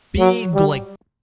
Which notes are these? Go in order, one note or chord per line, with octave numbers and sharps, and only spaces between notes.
F#3
G3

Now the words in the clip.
big like